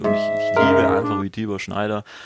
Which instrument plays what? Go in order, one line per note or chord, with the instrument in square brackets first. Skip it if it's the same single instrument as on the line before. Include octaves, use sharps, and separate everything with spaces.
[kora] G#2 [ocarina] E5
[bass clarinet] F#2 [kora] G#3 F5 [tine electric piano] A#4
[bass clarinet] D4